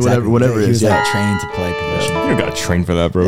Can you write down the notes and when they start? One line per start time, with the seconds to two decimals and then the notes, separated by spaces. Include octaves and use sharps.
0.91 G#4 A#5 B5 F6
1.51 A4 D5
2.15 E4